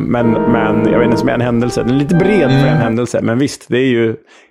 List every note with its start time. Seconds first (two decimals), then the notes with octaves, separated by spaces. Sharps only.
0.20 E3 G#3 A3 D#4 A#4
1.61 G4
2.12 B3 D4 G5